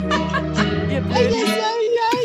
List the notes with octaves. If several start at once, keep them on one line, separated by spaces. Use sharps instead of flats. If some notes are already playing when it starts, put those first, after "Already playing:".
Already playing: D#2 D#3 F#3 D#5
E5
F#2 E3 G3 D#5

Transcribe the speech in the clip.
Ihr Blöden.